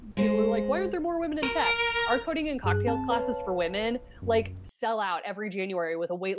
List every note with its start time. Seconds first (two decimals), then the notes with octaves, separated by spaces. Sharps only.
0.17 G#3 C5
1.43 A#4
2.64 G2 G#4 F#6
2.87 C4 A5
3.10 B4 C#5 F5 A5
4.22 F#2